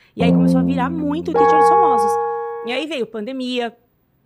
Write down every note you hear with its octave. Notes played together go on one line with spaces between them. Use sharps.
F2
A#4 G#5 C#6